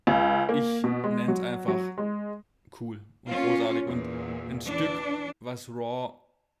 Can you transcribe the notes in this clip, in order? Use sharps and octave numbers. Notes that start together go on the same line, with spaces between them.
C#2
A#3
B2
G#3
F#3
F#3
G#3
A#3 C#4 F4
E2 A#2
E3 D4